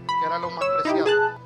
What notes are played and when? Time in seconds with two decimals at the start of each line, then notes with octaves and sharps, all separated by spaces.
0.09 B5
0.61 C#5 E6
0.85 D#4 E4 G4
1.06 G#4 A5 F#6